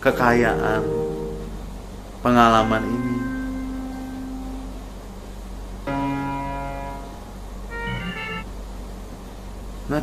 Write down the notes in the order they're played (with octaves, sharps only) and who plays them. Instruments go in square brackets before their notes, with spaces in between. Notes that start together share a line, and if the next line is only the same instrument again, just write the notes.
[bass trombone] D#3 [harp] E3 A3 [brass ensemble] G4 [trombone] A#4
[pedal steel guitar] C4 C5
[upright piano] C#3
[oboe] A#4
[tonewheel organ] B2 F#3
[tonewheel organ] F3 [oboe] G4
[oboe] A4
A4